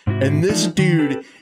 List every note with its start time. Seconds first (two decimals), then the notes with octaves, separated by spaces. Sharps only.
0.07 G#2 C3 E4 F#4
0.49 E3 F3 G#3 A3 D4 D#4
0.79 D#3
0.99 G4 A4 B4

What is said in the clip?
and this dude